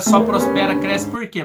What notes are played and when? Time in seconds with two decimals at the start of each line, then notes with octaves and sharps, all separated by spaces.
0.06 A3
0.16 D#2 A#3
0.28 B3
0.34 G3
0.40 C#4
0.53 D3
0.71 D3
0.90 G#2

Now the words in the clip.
só prospera, cresce. Por quê?